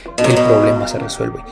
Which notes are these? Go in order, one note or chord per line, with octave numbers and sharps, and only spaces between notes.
B2
F#2
F#3
B2